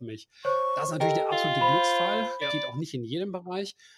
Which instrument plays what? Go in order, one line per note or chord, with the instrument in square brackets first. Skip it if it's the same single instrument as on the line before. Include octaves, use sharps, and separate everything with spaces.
[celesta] C5 C#5 [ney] C#6
[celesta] G4 D#5 G5 [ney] A4 [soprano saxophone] A#4
[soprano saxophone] F4
[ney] C5 [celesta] B5
[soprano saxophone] D5